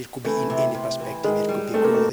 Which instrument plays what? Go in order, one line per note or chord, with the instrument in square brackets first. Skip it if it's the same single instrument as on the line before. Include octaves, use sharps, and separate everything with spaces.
[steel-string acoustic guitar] E3 [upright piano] A3
[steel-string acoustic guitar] C3
C3
E3
[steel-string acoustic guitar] D#3 [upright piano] G#3
[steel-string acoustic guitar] G3
[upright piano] A3 [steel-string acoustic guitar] C4
[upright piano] A#3
A3